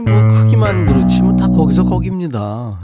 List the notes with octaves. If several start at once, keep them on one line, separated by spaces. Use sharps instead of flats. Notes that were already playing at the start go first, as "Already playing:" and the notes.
A2
G#2
B1